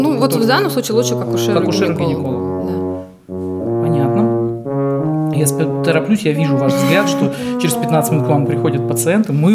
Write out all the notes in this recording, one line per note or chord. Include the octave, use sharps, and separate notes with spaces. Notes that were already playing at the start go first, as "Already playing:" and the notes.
Already playing: C#3
B2
A#2
G#2
F#2
F#2
F#2
F#2
A#2
C#3
D#3
C#3
C#3
C#4
B3
A#3
B2
A#2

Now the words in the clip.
Ну который... вот в данном случае лучше к акушеру-гинекологу. Да. Понятно. Я тороплюсь, я вижу ваш взгляд, что через 15 минут к вам приходят пациенты, мы